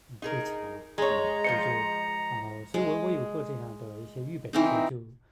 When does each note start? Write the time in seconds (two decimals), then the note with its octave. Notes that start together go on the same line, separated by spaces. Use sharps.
0.22 D#4 G#4 A#4
0.98 G#3 G#4 C#5 A#5
1.44 F3 C5 D#5 C#7
2.74 G#3
4.53 E3 C4 D#4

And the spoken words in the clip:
最强嘛，嗯，所以就啊、呃，所以我我有过这样的一些预备，所以就。